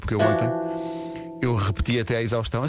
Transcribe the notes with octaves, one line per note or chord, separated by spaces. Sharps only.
E3 F3 D4 F#4